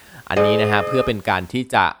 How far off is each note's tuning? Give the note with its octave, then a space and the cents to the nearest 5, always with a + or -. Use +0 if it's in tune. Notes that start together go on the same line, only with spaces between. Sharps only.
G#4 +20 C5 -20 D#5 -45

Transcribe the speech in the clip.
อันนี้นะฮะเพื่อเป็นการที่จะ